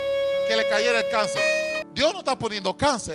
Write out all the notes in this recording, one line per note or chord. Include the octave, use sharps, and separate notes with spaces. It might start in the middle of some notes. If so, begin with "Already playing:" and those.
Already playing: C#5
D#5